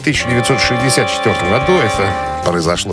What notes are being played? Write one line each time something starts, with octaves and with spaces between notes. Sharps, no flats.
C4 C#4 G#4 D5